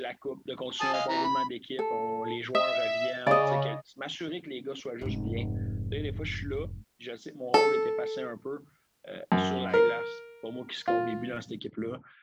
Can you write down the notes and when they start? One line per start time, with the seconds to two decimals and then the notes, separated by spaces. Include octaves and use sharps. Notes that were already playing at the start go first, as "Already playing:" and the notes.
0.81 G#5 A5 D#6
0.94 D#5 F5 G#5
1.09 E3 A#5
1.24 B5
1.79 A4
2.55 D#5 E5
3.27 C#3 D5 D#5
5.01 F1 G#2
7.54 A4
9.32 F#2
9.74 A#4
10.88 F4